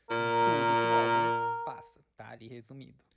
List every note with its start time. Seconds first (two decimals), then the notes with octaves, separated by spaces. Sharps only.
0.10 A#2 A#4